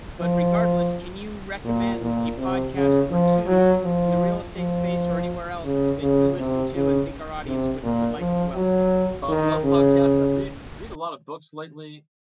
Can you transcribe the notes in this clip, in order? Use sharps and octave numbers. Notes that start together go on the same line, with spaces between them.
F3
A#2
A#2
C3
C#3
F3
F#3
F3
F3
C#3
C#3
C3
C#3
C3
A#2
F3
F#3
D#3
C#3